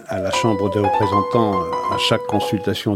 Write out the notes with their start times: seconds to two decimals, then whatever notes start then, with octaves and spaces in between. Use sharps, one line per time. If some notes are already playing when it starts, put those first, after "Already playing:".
0.08 E5
0.21 D5
0.32 C5 B5
0.45 C5
0.52 B4
0.66 D5
0.72 C5
0.84 G#5
0.92 B4 A5
1.02 B5
1.12 C6
1.33 C6
1.53 C6
1.73 B5
1.83 C6
1.92 B4 B5
2.32 G#5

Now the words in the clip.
à la Chambre des représentants euh, à chaque consultation